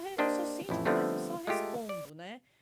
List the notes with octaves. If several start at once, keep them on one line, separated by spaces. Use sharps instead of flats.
A#3 D4 G4 C5 D#5
A1 F2 E4
D3 F3 G3 A3 B3 C4
G#3 A3 F4 G4 A4
D5